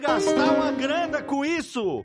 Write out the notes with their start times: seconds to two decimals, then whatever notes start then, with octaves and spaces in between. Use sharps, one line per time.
0.08 D#4
0.17 G4
0.27 D#4
0.36 C4
0.46 C#4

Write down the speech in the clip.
gastar uma grana com isso.